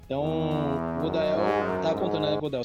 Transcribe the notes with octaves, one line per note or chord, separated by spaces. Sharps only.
E2
F#2
G#2
F#2
G#2